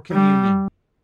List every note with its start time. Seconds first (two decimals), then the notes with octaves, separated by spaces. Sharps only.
0.12 G3